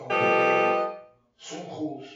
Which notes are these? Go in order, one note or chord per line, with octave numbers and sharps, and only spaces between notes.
F3 G3 G4 A4 B4 D#5